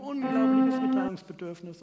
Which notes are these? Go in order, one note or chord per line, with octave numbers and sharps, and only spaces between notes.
C4
C4